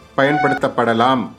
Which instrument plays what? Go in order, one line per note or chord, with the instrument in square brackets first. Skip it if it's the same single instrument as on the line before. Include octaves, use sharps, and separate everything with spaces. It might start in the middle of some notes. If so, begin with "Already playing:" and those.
[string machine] F#5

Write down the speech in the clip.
பயன்படுத்தப்படலாம்